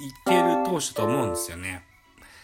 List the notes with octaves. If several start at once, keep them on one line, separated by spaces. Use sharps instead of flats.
C4 G4 D5 F5 A5
F4 A4 D5